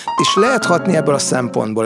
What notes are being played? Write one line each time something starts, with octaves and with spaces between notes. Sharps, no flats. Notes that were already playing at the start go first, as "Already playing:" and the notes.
A#5
C6
C#6
D#6
A3 F6
C3 F6
C#4
F#3
F#3
C4
C4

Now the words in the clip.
És lehet hatni ebből a szempontból